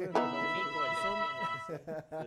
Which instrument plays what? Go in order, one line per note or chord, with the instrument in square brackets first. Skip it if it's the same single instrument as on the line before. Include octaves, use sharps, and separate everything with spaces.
[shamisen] E3 B3 D#4 [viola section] E5 B5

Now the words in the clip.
eh. Don Nico, el de Son- la tienda.